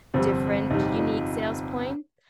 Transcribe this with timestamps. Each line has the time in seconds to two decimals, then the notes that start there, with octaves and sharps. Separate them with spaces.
0.14 G1 F2 C3 G3 C4
0.70 G1 F2 C3 G3 D#4
0.81 G4
0.90 F4
0.99 D#4